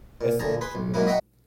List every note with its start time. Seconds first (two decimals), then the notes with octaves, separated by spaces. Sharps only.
0.21 A#2
0.39 A#1 D3 G#4 A5 A#5
0.61 G#4 B4 C6
0.75 B1
0.94 G#2 F#3 A#3 C#4 E4 F#4
1.06 F#4 D#5 E5 F#5 G5 A#5